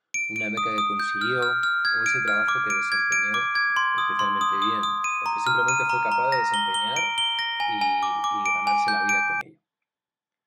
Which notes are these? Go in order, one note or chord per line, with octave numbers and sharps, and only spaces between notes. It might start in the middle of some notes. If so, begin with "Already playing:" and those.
D7
D7
D#6
D#6
G6
F6
F6
F6
G#6
D7
F6
D6
D7
G#6
D7
D6
G#6
C6
D#6
C6
D#6
D#6
D#6
D#7
A#5
F6
D#7
A#5
A#5
A#6
G7
G7
D7
G7
A#6
G#5
G#5
D6
D6
D7
G#5
G6
D7